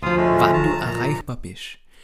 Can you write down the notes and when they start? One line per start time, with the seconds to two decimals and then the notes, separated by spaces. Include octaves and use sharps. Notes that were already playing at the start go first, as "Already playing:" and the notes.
0.03 D2 F3 F4 F5 D#6
0.17 G#3 A3 C#4
0.53 A5 A#5
0.86 A#2 A#5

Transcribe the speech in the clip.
wann du erreichbar bist.